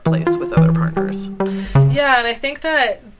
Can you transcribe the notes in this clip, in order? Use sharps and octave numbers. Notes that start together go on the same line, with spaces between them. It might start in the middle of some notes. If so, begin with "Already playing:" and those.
E3
F4
E3
G3
G3
C#3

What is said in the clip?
place with other partners. Yeah, and I think that